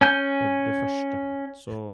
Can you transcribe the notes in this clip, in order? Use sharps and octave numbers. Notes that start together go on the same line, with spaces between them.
C#4 G#5 G6